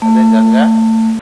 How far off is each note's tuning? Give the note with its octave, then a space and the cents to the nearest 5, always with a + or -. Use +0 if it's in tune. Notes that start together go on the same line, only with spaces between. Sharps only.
A3 +25